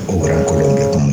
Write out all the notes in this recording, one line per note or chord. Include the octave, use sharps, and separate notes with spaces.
C#3